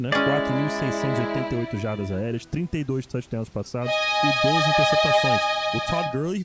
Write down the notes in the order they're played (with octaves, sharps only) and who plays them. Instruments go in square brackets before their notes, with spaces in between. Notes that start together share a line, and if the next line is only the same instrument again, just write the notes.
[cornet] G#3 [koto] C#4 G#4 [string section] E4 [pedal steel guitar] D5
[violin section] D#5 G#5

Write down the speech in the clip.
né? 4.688 jardas aéreas, 32 touchdowns passados e 12 interceptações. O Todd Gurley,